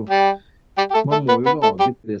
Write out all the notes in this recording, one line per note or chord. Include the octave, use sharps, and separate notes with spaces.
G3 G4
G3 G4
G4
A3 A4
A3 A4
B3 B4
B3 B4
A3 A4
G3 G4